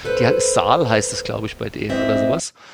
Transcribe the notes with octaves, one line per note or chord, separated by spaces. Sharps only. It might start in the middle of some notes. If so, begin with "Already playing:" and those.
A4 B4 C5
E3 G#3 C4 D#5 E5